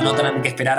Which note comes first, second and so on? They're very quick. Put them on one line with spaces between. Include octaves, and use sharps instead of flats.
E4 A4 C#5 F#4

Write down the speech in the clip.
no tener que esperar